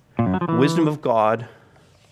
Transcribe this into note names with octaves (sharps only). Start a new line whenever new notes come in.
A#2
F#2
F#3
F3
E3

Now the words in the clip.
The wisdom of God